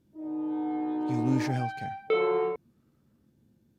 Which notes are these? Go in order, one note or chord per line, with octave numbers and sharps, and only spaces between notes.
B2 D3 D#4
G5
D3 F3 F#3 A4